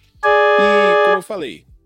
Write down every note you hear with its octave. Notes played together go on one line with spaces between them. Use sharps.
G#4 D5 G#5